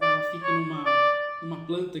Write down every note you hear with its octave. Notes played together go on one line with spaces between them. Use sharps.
D5
C#5
D5